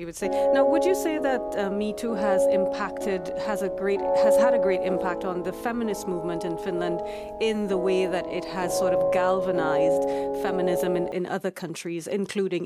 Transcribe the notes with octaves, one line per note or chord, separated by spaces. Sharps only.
G#3 C#4 F#4
E3 G#3 D#4 G#4
F#3 A3 C#4 F#4
F#3 C4 D#4 F#4
F#3 C#4 F#4 A4
E3 A3 C4
G#3 D#4 A4
D#3 A3 D#4 G#4
E3 C4 D#4
C3 D#3 F#3 C4
C#3 F#3 C#4 F#4
D#3 F#3 A3